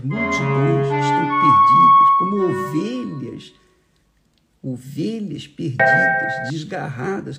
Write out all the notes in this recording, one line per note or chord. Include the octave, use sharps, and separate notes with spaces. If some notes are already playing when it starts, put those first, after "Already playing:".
E2 F#3 A3 C#4 G#4 C6
C#3
D4
C#6
G3 F#4
C5 E5 G5 G6 A#6 C#7